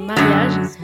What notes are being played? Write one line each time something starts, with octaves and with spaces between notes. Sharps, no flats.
F#2 D3 F#3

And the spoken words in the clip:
mariage.